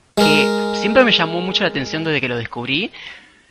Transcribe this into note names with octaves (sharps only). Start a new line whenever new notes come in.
G#3 A#4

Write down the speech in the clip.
que siempre me llamó mucho la atención desde que lo descubrí.